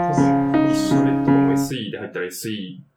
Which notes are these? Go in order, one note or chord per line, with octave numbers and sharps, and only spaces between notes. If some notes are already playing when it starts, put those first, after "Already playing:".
Already playing: F3
C#3
D#4
C#3
C#3